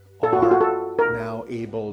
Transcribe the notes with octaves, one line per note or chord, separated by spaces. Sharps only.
A4
F#4
F4
F#4
A4
A#4